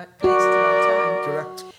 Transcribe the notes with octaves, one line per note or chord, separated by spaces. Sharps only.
F#4 A#4 D5